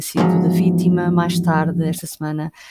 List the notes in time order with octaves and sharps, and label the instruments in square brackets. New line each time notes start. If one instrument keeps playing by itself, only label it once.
[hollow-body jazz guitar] E2 G#2 F3 F#3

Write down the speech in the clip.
sido da vítima. Mais tarde, esta semana,